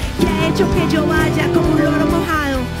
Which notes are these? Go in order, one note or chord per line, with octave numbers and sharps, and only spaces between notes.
G3
D3
G3
D3
F3
C3
F3
D3
D4
G3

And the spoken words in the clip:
que ha hecho que yo vaya como un loro mojado